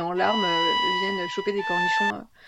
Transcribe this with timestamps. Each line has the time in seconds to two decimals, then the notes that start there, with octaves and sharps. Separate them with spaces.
0.20 B5
1.62 A5